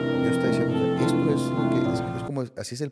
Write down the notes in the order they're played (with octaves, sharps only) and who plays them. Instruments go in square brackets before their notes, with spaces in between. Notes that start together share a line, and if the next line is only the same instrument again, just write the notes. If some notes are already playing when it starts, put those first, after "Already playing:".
Already playing: [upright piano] F2 C3 E3 A3 D4 [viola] A#4
[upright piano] F2
C3 E3 A3 D4
[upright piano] F2 [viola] A4
[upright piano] C3 E3 A3 D4 [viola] F4
[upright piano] F2
C3 E3 A3 D4
A#1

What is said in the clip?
Dios está diciendo, o sea, esto es lo que, es, es como, así es el